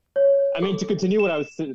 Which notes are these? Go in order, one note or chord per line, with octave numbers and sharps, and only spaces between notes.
C#5
A4
E7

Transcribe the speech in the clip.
I mean, to continue what I was